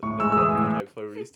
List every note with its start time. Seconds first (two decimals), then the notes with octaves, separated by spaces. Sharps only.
0.03 A2 C#6
0.20 G#3 E6
0.32 E6
0.37 E3 D#6
0.55 A2